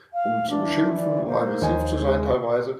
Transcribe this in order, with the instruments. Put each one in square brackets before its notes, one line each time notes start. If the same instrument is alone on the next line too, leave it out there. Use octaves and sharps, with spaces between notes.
[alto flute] F5
[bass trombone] E3 [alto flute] D4
[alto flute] D5
[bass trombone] A#3 [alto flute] C5
[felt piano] D#2 D#5 G#5
[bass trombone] G#3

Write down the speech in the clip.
um zu beschimpfen, um aggressiv zu sein teilweise.